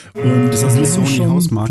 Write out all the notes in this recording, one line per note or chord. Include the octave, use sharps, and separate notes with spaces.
A#2 F#3 G#4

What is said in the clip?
Und Ist das die eine haben Sony schon- Hausmarke?